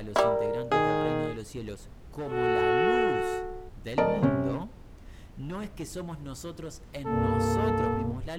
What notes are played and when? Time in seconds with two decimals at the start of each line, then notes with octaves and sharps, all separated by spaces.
0.16 G3 E4 A#4
0.72 D#3 G#4
2.28 F#4 A4
3.98 D#1 A#4 D5 D#5 A5 D7
4.22 C3 C#4
7.06 C2 G2 A#3 A4